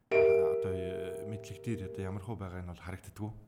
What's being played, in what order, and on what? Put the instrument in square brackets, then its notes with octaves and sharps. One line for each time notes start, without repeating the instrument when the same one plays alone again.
[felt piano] G4 A#4 E5 D7